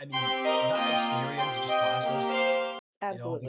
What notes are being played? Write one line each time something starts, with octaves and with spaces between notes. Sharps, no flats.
C4 G4 G5 C6
A#4 D#5
A#3 F4 D#5 G5
C4 G4 G5 C6
D#5 G5
A#3 G4
C5 F5